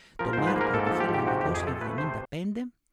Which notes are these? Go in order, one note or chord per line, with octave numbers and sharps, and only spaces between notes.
F3 A#4
C5
G#2
B4
A#3 A#4
G#2 A4
A4
F3
G4
G#2
G4
C3 F#4
G4
F2
G#4
F3 A4
A3 B4
C3 C5